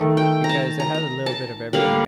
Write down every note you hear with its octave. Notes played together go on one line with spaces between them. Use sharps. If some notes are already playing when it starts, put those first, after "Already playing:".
Already playing: D#3 A3 A4
G5
A#5
A5
A#5
A#5
A5
D3 G3 A#3 F5